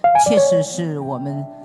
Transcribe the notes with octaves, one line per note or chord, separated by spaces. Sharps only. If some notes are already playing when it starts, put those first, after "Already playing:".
F5
G#5
D5
C#5